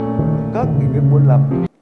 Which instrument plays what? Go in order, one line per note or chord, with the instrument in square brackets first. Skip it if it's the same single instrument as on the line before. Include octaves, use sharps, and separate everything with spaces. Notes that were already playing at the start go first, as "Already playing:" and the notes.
Already playing: [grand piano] A#2 A3 C#4
[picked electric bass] D#3
D#3
C#3
C3
C#3
[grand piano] C3 F3